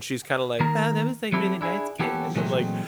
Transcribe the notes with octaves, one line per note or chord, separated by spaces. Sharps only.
D#3 A#3 A#4 A#5
F#3 C4 E4 G4 A4
D4 E4 G#4
E3 A#3 B3 C#4 G4 A4
A#2 E3 F#3 G#3 A3 C4